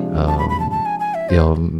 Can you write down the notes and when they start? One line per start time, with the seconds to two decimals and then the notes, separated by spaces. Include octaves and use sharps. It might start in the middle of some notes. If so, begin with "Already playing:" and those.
Already playing: C3 F3 G#3 D4
0.28 A5
0.39 B5
0.50 B5
0.60 A5
0.71 A5
0.86 G#5
1.00 G#5
1.14 E5
1.29 C5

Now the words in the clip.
Uh, jo,